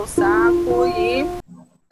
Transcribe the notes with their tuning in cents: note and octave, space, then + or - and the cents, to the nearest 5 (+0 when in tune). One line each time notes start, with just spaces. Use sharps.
F4 -10
F4 +25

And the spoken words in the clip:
o saco e